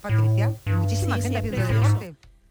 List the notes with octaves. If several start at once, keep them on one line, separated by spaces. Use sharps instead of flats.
A2
G2
A#2
A2
G#2